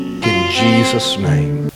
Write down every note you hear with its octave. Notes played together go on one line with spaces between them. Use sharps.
F4
C4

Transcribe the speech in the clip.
in Jesus' name.